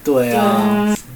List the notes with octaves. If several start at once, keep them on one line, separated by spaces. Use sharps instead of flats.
G#3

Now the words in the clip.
对啊。